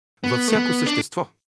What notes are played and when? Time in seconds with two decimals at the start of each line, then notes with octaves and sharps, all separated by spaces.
0.24 B3
0.48 A3
0.56 B3
0.86 D4